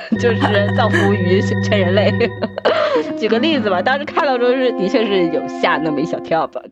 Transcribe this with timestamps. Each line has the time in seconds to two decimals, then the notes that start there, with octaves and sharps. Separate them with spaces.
0.15 G#2 G3 F#4 B4 A#6
2.95 D#4
3.29 A2
3.52 G#2
4.09 C4 F4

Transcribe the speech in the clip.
就是造福于全人类。举个例子吧，当时看到之后是的确是有吓那么一小跳吧。